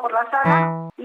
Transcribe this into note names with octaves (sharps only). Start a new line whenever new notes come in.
E3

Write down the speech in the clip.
por la sala, y